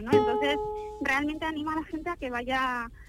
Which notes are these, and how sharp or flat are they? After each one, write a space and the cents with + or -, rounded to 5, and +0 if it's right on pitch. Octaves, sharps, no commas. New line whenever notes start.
G#4 +35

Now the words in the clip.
¿no? Entonces, realmente animo a la gente a que vaya